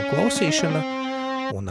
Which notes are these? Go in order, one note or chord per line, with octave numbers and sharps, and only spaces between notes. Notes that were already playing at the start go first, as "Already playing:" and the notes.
Already playing: C#4
C#4
D#4
C#4
C4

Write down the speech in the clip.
un klausīšana, un